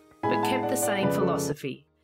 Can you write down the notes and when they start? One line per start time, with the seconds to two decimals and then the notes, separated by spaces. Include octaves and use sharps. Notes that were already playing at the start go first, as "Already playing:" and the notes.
0.23 A2 G#3 B3 G#5 B5
0.33 G#5
0.43 F#5 A5
0.63 D5 F#5
0.82 D5 F#5
1.02 F2 C#3 G#3 B4 D5
1.22 A4